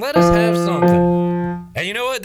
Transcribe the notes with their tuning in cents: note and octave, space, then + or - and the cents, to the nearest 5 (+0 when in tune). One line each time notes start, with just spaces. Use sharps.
F3 -30
F3 +0